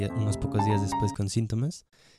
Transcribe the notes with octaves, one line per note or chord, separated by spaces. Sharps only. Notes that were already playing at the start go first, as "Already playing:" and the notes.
Already playing: E5
F2
F1
C#3
G3 A5
A#5
C#3
A#5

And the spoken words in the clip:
unos pocos días después con síntomas.